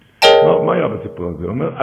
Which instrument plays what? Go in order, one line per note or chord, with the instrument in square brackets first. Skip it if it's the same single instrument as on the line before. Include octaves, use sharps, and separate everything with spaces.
[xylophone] G#4 A#4 C#5 D#5 G5 A5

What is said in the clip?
מה היה בסיפור הזה? הוא אומר,